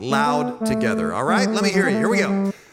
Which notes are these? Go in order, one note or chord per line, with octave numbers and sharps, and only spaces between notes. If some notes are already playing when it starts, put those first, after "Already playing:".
A3
B3
A3
A3
G3
A3
G3
F#3
C4
G3
A3
G3
G3